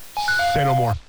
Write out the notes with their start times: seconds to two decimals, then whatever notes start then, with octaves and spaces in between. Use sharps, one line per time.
0.17 G#5
0.28 F#6
0.39 F5